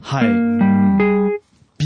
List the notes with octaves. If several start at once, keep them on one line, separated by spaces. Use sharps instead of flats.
A#3
G3
G#4